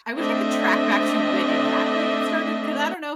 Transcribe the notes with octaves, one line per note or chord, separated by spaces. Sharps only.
A3 C4 D4 D#5 E5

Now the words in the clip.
I wish I could track back to when exactly it started because I don't know